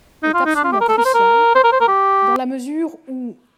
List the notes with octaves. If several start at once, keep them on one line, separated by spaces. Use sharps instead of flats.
D#4
F4
D#4
D4
F4
G4
A#4
A4
A#4
C5
A#4
C5
A#4
C5
A#4
G4